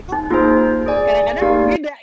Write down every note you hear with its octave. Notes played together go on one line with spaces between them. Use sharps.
D#4
A#3 D#4 F4 G#4 C5
G#4 D5 G#5
A#3 D#4 G4 A#4 D5 F5